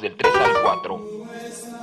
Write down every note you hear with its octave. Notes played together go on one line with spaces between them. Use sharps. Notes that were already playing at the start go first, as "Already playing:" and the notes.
B4
G4
A#4
D5
C#6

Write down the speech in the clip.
del 3 al 4.